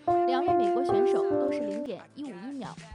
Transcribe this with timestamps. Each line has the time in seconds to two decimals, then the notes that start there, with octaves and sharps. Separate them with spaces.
0.07 F4
0.48 F4
0.89 G4
1.30 D4